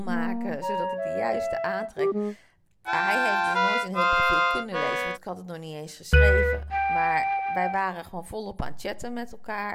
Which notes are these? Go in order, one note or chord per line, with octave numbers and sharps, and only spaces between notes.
A#3
C#5 A#5
E5
G4
G#3
F4 G5 A5
B4 F5
C5 F5 D#6
B3 C#5
D2 B4 F#6 D#7
G5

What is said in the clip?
maken, zodat ik de juiste aantrek. Hij heeft dus nooit een heel profiel kunnen lezen, want ik had het nog niet eens geschreven. Maar wij waren gewoon volop aan het chatten met elkaar.